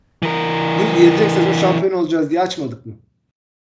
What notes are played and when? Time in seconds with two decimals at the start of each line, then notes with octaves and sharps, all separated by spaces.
0.23 E3 A#4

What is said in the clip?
bu gelecek sezon şampiyon olacağız diye açmadık mı?